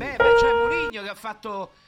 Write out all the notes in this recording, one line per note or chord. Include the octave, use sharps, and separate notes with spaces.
A#4